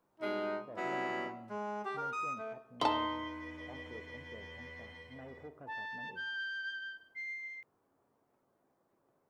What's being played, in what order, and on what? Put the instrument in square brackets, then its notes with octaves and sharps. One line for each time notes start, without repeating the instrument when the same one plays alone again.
[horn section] B2 G3 G#3 D#4
F#3 G3 B3 C#4 E4
[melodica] G#3
G4
A#4
D#6
A3
[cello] E2 B4 [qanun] D#4 [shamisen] E5 A5 [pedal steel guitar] C6
[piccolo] A5
G6
C7